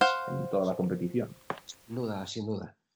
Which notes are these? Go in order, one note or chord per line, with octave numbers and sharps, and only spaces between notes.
C5 F5 F#5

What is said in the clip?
en toda la competición. Sin duda, sin duda.